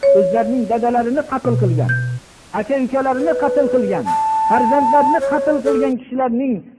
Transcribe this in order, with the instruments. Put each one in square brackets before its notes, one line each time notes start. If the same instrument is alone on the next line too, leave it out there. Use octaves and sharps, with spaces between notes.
[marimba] C#5
B2
G6
[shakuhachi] B4
A5
C#5
A4